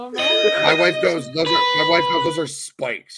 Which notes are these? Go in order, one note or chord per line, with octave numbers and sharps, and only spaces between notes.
D#5
B4